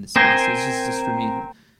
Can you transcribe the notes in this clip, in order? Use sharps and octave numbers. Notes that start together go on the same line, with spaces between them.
C4 A#4 C5 G5 G#5